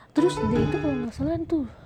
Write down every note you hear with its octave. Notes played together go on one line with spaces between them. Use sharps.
D3 B4
A4
D3 G#4
G#4